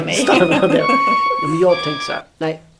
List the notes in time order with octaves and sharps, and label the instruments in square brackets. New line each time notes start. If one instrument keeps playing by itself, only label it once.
[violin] D#6
C#6
D6 G#6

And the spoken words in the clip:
och mig. stannar mellan dig. Ja, men jag tänkte så här, nej,